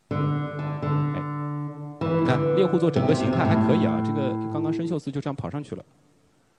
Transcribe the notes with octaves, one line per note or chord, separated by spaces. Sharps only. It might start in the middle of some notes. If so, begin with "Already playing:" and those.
D3
D3
D3
E3
D3
C3
C3
C3
C3
A2